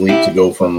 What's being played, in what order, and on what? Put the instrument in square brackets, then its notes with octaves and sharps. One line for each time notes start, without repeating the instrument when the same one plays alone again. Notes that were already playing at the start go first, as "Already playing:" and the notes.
[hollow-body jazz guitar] E4 G4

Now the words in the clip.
leap to go from,